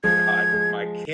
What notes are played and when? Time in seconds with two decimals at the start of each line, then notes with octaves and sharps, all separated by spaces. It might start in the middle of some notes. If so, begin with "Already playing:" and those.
0.04 F3 G#3 G#6
0.53 G#3